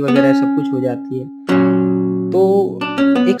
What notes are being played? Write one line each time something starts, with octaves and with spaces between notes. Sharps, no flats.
B3
C#4
A#2 F#3 C#4
D4
C#4
B3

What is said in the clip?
वगैरह सब कुछ हो जाती है। तो एक